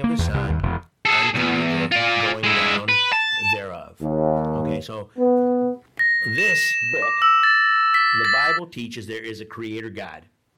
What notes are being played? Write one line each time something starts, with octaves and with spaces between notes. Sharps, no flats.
A#3
E2
C2
D#2
E1
G#4 A4
B1 E2
F4 D5
G#3 E4
B4
A5
D#2
B3
A#6
E7
D6
E6
A6
B6
A6